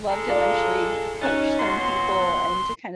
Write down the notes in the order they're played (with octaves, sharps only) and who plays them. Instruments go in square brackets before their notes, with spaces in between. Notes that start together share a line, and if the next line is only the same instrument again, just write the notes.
[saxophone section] G#3 A4 [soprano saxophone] A#5
[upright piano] F4 D5 F5
[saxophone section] C#4 [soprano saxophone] D#4 [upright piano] F#6 A6
[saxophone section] A#2 F#3 B3 [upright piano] A#5 C#6 [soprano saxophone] C6